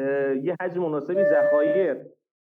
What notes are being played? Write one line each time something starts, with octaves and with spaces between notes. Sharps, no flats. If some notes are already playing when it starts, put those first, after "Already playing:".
D5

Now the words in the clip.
یه حجم مناسبی ذخایر